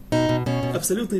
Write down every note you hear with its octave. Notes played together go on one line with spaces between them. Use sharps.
B2 D#4
B2
B2 C#4
B2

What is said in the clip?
абсолютный